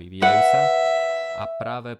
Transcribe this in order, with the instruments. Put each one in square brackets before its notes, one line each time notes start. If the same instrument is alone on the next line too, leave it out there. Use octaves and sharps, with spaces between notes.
[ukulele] B4 F#5 [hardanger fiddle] E5